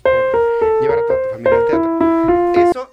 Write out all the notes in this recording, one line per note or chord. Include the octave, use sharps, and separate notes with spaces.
C5
A#4
A4
A#4
C5
C5
A#4
E4
E4
F4
F4